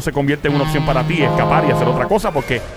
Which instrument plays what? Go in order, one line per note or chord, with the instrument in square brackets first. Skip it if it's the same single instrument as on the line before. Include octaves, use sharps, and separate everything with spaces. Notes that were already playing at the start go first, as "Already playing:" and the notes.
[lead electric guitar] D#3
[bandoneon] F3 G#3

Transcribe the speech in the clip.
se convierte en una opción para ti escapar y hacer otra cosa porque,